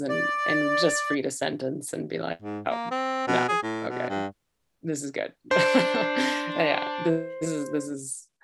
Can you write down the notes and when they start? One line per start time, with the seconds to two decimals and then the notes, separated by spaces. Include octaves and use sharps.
0.09 D5
2.42 G#2
2.70 A#3
2.91 C4
3.27 B2
3.48 G#4
3.63 A2
3.89 B2
4.09 G2
5.51 D4 C5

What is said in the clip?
and and just read a sentence and be like, oh no, okay, this is good. yeah, this is this is